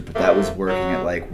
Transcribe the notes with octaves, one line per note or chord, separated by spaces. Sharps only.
C3 A3 A#3
F#3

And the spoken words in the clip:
but that was working at like